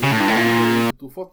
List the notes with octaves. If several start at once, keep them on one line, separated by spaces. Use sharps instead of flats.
C#3
A2
G2
A2
A#2